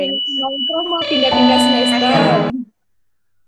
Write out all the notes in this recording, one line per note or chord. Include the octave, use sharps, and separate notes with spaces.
F#7
C#5 D5
B3 A5
D#3 E3 G#3